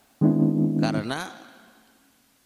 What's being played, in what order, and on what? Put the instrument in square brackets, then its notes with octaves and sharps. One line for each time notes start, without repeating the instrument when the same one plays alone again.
[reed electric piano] D#3 G#3 B3 C4 D4 E4